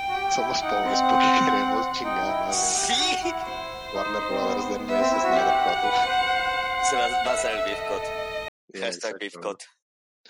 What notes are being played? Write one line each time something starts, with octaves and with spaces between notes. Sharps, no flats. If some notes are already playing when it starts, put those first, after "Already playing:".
Already playing: G5
F#4
G4
E4
D#4 F#5
C4
D#4 G5
E4
F#4 F#5
G4
F#4
E4
C5
D#4
C4
B3
B3 E5
C4
E4
F#4
G4 F#5
B4
C5
F#5
A4 E5
B4
A4
D#5